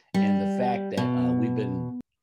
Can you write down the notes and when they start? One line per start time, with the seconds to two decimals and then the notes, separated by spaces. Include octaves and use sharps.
0.14 G3
0.97 B2